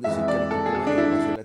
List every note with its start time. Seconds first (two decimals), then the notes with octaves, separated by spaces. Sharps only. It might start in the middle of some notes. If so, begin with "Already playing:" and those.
0.04 F2 E3 G#3 E5
0.28 D5
0.51 A4
0.66 G#4
0.75 A4
0.87 D4
0.98 E4